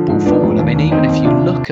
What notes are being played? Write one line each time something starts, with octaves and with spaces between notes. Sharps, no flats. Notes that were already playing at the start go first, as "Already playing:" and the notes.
Already playing: D3 F3
G#2
F3 B3 D4
F1
D#2
D#2
D#2 C4 D#4
D#2
C3 D4 F4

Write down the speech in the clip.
ball forward? I mean, even if you look